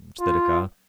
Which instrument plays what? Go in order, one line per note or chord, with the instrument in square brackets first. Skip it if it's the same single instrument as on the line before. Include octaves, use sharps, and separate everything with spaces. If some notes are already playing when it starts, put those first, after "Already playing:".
[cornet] F4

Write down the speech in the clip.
4K